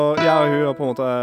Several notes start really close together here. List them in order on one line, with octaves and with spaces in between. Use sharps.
E4 B4 E5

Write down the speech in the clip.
jeg og hun har på en måte